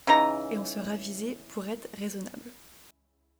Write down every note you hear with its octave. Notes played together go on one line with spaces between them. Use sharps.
C#3 E3 D#4 A#5